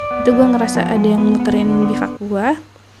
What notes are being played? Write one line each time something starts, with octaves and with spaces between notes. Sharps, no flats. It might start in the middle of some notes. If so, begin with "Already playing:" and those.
Already playing: D5
B3
F#3
B3
F3
G#3
B3
B3
D3
B3